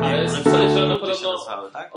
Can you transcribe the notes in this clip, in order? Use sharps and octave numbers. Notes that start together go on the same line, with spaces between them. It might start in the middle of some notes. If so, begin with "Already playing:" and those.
Already playing: E2 B2 A3
D2 D3 A3 F#4 A4